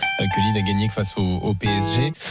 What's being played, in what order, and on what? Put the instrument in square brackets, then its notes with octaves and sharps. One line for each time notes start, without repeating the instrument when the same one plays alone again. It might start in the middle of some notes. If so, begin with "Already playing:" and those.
[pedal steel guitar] G5
[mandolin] A5
[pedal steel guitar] E3 [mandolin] G#4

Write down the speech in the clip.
euh, que Lille a gagné face au, au PSG.